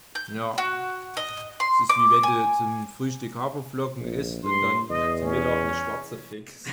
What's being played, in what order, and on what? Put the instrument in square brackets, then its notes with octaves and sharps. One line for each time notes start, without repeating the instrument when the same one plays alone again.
[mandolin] G6
F#4
D#5
C6
D6
G#5
[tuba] A#1
[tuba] G2 [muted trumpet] C6
[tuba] E2 [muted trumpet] D#5
[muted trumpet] C#4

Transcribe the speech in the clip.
Ja. Es ist wie wenn du zum Frühstück Haferflocken isst und dann zum Mittag eine schwarze Fix.